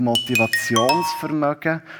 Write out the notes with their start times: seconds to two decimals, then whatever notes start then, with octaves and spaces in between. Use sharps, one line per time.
0.15 F#7
0.35 D#7
0.53 A#6
0.76 C#6
0.89 A#5